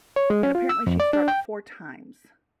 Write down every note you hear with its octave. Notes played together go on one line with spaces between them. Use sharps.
C#5
G#3
C#4
F4
E6
F2
D5
D4
G5